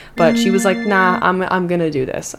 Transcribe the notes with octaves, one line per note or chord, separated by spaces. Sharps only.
A#3 A6 C7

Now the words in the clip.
But she was like, nah, I'm, I'm going to do this.